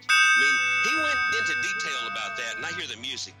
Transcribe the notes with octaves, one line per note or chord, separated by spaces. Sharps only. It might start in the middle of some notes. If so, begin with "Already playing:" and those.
D#6 F#6 G6 C#7 E7
C#7